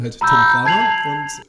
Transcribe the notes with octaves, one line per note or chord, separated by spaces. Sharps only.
A#5 B5 E6 G6
A5 G#6 C7 F7 F#7